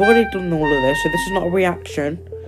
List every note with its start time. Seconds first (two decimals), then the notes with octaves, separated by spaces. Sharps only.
0.01 G5
0.62 A#5